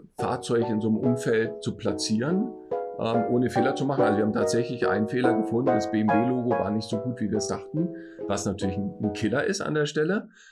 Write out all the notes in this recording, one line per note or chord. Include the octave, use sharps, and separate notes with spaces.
F#4 A#4 D5 F#5 A5
F#4 A#4 D5 F#5 A5
G#4 B4 E5
G#4 B4 E5
D#4 F#4 A4
D#4 F#4 A4
G#4 B4 D5 F5
G#4 B4 D5 F5
D4 F#4 B4 D5 G5
D4 F#4 B4 D5 G5
F#4 A#4 D#5
F#4 A#4 D#5
E4 A4 C5 D#5 F#5
E4 A4 C5 D#5 F#5
A#4 C#5 F5 G#5 B5
A#4 C#5 F5 G#5 B5
G4 B4 E5
G4 B4 E5
E4 G#4 C5
E4 G#4 C5
D#4 G#4 B4 D#5 F#5
D#4 G#4 B4 D#5 F#5